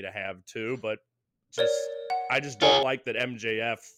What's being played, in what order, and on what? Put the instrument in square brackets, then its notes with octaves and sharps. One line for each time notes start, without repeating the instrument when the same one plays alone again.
[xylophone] A#4 C#5 D5
F#5
[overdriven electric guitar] F4 G#4 [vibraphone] C#5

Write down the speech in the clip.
to have two, but just I just don't like that MJF.